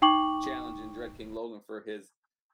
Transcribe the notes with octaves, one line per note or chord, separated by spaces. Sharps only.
D#4 G5 C#6 D6 F#7